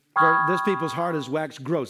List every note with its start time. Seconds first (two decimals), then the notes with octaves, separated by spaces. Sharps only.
0.16 G5 B5 C#6 D#6 F6 G#6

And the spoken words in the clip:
sir. This people's heart is waxed gross.